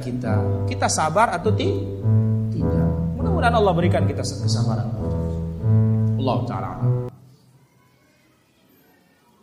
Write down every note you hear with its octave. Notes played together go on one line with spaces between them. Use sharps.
G2
G2
A2
E2
E2
G2
A2
E2
A2
B2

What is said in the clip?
kita. Kita sabar atau ti? tidak? Mudah-mudahan Allah berikan kita kesabaran. Allah taala.